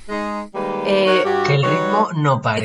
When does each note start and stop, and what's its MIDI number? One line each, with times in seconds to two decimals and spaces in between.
0.09 0.41 56
0.09 0.41 63
0.55 1.00 51
0.55 1.00 55
0.55 1.00 56
0.55 1.00 58
0.55 1.00 67
0.55 1.00 71
1.05 1.22 63
1.05 1.22 66
1.05 1.22 70
1.05 1.22 73
1.24 1.52 43
1.24 1.52 66
1.24 1.52 67
1.63 2.01 54
1.63 2.01 55
1.63 2.01 63
1.63 2.01 66
1.63 2.01 71
1.63 2.01 73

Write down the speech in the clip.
Eh, Que el ritmo no pare.